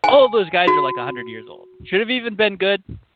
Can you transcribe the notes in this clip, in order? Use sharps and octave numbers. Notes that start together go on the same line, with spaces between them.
G#5
F#4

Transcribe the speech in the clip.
All of those guys are like 100 years old. Should have even been good?